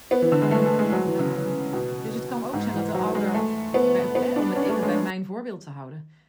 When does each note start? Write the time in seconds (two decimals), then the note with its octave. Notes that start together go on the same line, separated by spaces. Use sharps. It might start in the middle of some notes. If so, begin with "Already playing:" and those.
0.11 B3
0.22 E3
0.32 D3
0.42 G#3
0.51 A3
0.65 A3
0.79 G#3
0.92 F#3
1.06 E3
1.19 C#3
1.73 B2
2.53 G#2
2.74 E3
2.94 F#3
3.15 G#3
3.34 A3
3.74 B3
4.15 B3
4.36 D4
4.56 C#4
4.69 A3
4.83 G#3